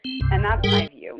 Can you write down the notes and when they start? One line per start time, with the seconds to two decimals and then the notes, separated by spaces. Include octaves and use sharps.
0.05 C4
0.21 C2 G2 C3
0.48 G1 F2
0.64 G#2 G3 G#4 A#4 G5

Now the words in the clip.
And that's my view.